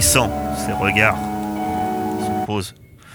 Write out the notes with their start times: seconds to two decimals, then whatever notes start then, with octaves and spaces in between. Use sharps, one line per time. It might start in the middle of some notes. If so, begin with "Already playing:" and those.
Already playing: D2 D5
0.11 C#3
0.21 E5
0.28 F#5
0.31 G#3 E5
0.52 C#3 F#5
0.66 G#5
0.72 G#3 F#5
0.93 G#3 G#5
1.05 G#5
1.15 G#2 F#5
1.35 G#2 G#5
1.56 A3 F#5
1.68 G#5
1.76 F#3 F#5
1.97 G#2 G#5
2.18 G#2 F#5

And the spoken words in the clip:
sens, ces regards qui se posent